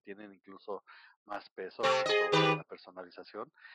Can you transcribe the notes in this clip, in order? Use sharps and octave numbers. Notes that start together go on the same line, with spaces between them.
C3 A3 C4
G#4 D#5
D#3 G4 B4